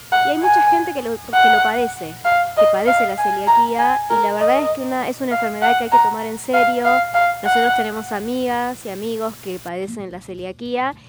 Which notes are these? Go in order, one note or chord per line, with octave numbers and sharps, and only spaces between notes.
F#5
G#5
F#5
F5
D#5
F5
G#5
A#5
G#5
A#4
D#5
F5
F#5
A#5
F5
F5
F5
F#5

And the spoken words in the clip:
Y hay mucha gente que lo, que lo padece, que padece la celiaquía y la verdad es que una, es una enfermedad que hay que tomar en serio. Nosotros tenemos amigas y amigos que padecen la celiaquía.